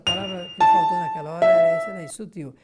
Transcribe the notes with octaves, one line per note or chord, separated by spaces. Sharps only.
F7
A5
E5